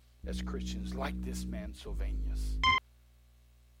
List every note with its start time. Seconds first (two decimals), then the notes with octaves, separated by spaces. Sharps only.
0.23 B1
1.86 G#1
2.64 E2 C6